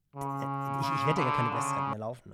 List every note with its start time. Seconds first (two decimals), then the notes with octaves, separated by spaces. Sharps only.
0.15 C#3
0.83 C#3
1.17 D3
1.51 C#3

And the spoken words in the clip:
ich, ich werde ja gar keine Bestzeit mehr laufen.